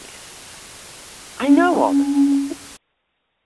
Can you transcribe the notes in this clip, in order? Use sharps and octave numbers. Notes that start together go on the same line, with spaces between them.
C#4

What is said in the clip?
is, I know all this stuff.